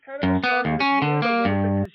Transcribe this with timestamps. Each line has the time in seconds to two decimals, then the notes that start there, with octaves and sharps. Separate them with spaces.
0.23 F#2
0.44 B3
0.65 D#2
0.80 C#4
1.02 D3
1.22 A#3
1.45 G2